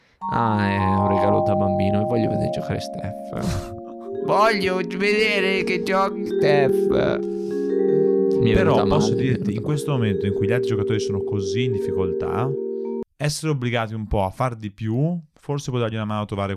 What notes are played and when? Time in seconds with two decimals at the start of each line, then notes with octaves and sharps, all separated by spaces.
0.21 G3 A#5 C#6
0.49 F4
0.68 A#5
0.77 G3 G#5 C6
0.96 D#5 G5
1.05 F4
1.15 D#5 G5
1.34 F4
1.62 A#3
1.90 A#3
2.18 A#3 C#5
2.35 D#5
2.46 C#4 C#5 F5
2.74 G#3
3.02 G#3
3.30 F4
3.58 A#3
3.86 A#3
4.05 G4
4.14 C#4 G#4
4.42 C#4
4.71 A#3
4.99 G3
5.17 A#4
5.26 G3 G#4
5.54 A#3
5.83 G3
6.10 F4
6.31 G4
6.39 G3 G#4
6.67 F4
6.96 F4
7.23 F4
7.51 C#4 G#4
7.69 G4 A#4
7.79 G3
7.88 G4 A#4
8.07 C#4
8.36 A#3
8.63 A#3 G#4
8.92 F4
9.20 C#4
9.48 F4
9.69 A#4
9.76 G#3 G#4
9.87 G#4
9.95 G4
10.04 C#4
10.13 G#4
10.32 A#3 G4 A#4
10.61 A#3
10.88 A#3 G#4
11.17 F4
11.44 C#4 G4
11.63 G#4
11.73 A#3
11.81 G4 A#4
12.00 A#3
12.29 F4
12.57 A#3
12.85 A#3